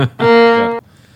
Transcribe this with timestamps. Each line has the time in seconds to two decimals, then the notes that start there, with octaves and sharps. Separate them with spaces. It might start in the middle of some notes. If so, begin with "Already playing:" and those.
0.21 A#3